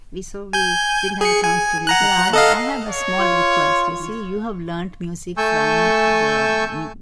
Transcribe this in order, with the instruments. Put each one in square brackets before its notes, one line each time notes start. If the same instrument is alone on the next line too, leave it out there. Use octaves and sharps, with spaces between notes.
[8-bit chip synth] G#5 G6
G#4 C#7
G#5
F#5 A#5 F#6
A4 D#5 F5
[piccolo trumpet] C#5
[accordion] F4
[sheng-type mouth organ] A3 G#5 A5 C#6 E6 G6